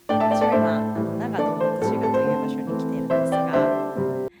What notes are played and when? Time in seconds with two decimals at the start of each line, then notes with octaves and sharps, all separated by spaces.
0.09 A2 A3 D4 D5 G5
0.20 E5 A5
0.31 D5 G5
0.41 A4 D5
0.52 A2 A3 D4 C5 E5
0.95 A2 E3 G3
1.38 E3 A3 D4 A4 D5
1.60 C5
1.82 A2 A4
1.84 G3 C4
1.92 A4
2.03 A4
2.14 C5
2.24 D3 A3 C4
2.67 E3 A3 C4
3.10 E3 C4 C5 E5
3.32 D5 G5
3.53 D3 G3 D4 C5 E5
3.95 C3 G3 C4